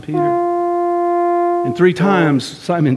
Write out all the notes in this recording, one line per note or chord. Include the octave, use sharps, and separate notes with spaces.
F4
D3